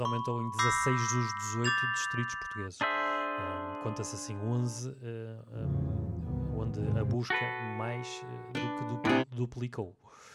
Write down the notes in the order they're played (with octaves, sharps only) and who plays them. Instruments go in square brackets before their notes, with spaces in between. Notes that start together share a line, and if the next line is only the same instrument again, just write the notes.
[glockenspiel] B5 C#6
B5 D6 E6 G6 A#6 C7
D6 G6 A6 F7
[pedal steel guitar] D4 G#4 C5 E5
[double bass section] G#1 E2 G2 C#3 F3 F#3
C2 G2 B2 D#3 B3
G#1 D#2 A2 C3 G#3 C4
[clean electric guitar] F#4 A4 B4
[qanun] D4 B4
[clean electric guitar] A2 D4 G#4 [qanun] C3 E4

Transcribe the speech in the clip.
aumentou em 16 dos 18 distritos portugueses. Um, Conta-se assim 11, uh, um, onde a busca mais uh, do que duplicou.